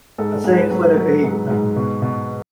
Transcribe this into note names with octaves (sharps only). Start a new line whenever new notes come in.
G#2 A4
G#2
B4
F#3
F#3
G#2
G#2
B2
B2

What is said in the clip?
असा एक फरकही जाणवतो आपल्याला.